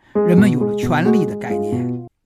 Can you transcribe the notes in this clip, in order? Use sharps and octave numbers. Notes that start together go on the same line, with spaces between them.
G#3
B2
G#3
B2
G#3 F#4
G#3
G#3 F4
B2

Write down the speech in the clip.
人们有了权利的概念。